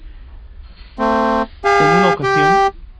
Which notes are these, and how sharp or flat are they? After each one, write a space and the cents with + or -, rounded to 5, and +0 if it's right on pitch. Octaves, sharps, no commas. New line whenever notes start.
A3 +25 C4 +0
G4 +45 F5 +0 G#5 +10
G4 +0 G5 +0